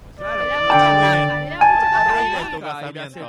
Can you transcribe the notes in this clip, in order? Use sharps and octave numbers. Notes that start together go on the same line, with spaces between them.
D5
D3 G5 A5
G#5 A5